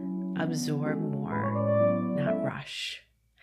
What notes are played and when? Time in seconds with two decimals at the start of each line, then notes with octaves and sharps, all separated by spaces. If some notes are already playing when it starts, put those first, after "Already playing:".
Already playing: F#3 C#4 E4
0.36 E3 B3 D4
0.84 G#3 C#4 F#4 A4
1.31 A2 G#3 C#4 B4
1.43 C#5
1.55 D5
1.67 D5
1.79 F#3 B3 E4
2.26 G#3 C#4 E4 A4 E5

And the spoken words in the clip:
absorb more, not rush.